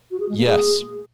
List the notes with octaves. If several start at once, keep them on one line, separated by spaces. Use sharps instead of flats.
F#4
G#4
G#3
A#3
G#4